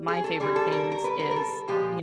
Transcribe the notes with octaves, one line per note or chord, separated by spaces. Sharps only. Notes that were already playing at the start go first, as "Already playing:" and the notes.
Already playing: G3
G#4
A4
D3 G3 G#4
A4
A#4
A#4
B4
A#4
A#4
A4
A#2 F3 G#3 G4